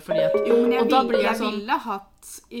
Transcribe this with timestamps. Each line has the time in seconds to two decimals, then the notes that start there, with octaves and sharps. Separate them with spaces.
0.11 D#5
0.18 C#5
0.34 G#4
0.50 A#4
0.66 A#4
1.14 C5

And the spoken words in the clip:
Fordi at Jo, men jeg, Og da blir jeg, jeg sånn- ville hatt